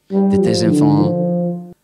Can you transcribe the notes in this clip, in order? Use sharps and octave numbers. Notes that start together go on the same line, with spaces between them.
G3
F3
D3
F3